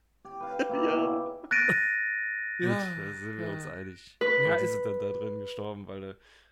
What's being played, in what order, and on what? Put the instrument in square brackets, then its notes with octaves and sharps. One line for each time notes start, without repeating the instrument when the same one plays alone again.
[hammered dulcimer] G4
B4 F5
A#3 E4
B2 D5 G5
C#3
[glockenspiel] F#6 A6 A#6 D7 D#7
[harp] B4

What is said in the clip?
ja. Ja. Gut, da sind wir ja. uns einig. Ja, und die sind dann da drin gestorben, weil äh,